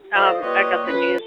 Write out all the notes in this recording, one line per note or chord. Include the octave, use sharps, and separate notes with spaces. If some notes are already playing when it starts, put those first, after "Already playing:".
F4 A4 C5 D5 D#5
G3 A#3 F4 B4 C#5 D#5
C#4 B4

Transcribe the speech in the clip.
Um, I got the news